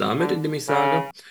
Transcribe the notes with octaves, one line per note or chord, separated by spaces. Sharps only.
D3
C#3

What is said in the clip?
damit, indem ich sage,